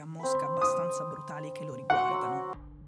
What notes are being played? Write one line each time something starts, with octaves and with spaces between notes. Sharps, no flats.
C4 B5
D#6
F#4 F#5 C6 D6
F#3 E6